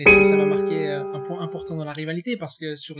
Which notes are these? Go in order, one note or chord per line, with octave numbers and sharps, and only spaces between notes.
G3 G#4 C#7 D#7